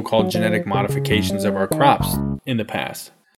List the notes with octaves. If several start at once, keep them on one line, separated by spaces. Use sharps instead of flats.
F#3
F3
C3
C#3
F#2
G3
D#3
F#1
C#2